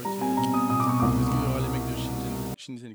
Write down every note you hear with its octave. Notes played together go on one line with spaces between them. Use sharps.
G3 A#5
C4 G#5
B2 A#5
B2 D#6
B2 D#6
D6
B2 C#6
C2 D6